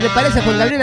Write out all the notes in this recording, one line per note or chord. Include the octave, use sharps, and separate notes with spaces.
B2 G3
B2
G#3 D4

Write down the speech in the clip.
le parece a Juan Gabriel